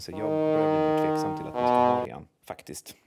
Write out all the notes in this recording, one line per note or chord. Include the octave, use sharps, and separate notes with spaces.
D#3
B2